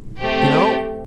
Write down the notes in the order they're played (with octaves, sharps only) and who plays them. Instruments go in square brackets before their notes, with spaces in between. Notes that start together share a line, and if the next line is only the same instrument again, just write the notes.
[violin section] A3 C4 G4